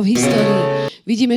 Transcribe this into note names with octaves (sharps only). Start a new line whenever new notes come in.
B2
C#3
G#3
A3